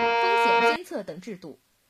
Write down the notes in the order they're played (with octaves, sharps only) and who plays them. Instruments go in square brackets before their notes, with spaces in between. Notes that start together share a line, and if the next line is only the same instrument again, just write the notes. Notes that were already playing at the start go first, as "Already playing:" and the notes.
Already playing: [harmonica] A#3
A#3